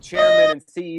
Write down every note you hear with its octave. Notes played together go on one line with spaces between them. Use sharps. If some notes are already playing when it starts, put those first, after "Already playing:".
D#5